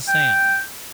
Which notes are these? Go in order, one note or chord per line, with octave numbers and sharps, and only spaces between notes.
G5